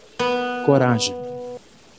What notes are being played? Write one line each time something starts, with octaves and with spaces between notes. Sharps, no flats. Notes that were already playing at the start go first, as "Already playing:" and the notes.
B3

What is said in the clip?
coragem.